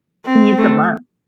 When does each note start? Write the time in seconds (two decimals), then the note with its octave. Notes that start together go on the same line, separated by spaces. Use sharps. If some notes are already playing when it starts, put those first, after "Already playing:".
0.26 C4
0.58 A3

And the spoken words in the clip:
你怎么